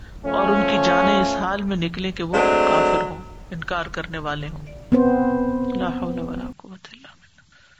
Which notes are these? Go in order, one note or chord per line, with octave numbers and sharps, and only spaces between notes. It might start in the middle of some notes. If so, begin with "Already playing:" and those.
F3 A3 C#4
F#3 G#3 A3 C4 D4
B3 C4 C5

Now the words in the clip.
اور ان کی جانیں اس حال میں نکلے کہ وہ کافر ہوں، انکار کرنے والے ہوں۔ ولا قوت الا باللہ۔